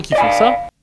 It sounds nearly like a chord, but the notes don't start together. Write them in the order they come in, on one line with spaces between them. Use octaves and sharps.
D#5 D5 G#5 B5 F5